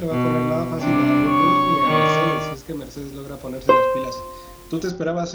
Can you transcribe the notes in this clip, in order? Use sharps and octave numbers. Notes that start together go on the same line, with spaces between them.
B2
C3 G3 D4
C#5 C#6
D#3 D5
C5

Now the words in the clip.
le va a poner nada fácil a Red Bull ni a Mercedes, si es que Mercedes logra ponerse las pilas. ¿Tú te esperabas